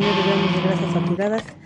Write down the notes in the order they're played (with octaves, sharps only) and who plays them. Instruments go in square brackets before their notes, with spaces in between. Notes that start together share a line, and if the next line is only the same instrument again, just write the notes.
[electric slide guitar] F#2 E3 F4 C#5 A5